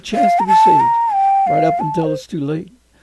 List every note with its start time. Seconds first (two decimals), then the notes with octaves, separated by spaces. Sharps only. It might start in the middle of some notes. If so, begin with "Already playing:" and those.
0.14 F5
0.39 A#5
0.47 A5
0.80 A#5
1.14 G5
1.47 F5
1.80 A5
2.04 C5